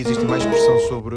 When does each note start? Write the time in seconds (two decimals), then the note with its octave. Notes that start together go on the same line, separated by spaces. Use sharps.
0.05 A#3
0.17 A3
0.29 E4
0.40 G#3
0.52 A#4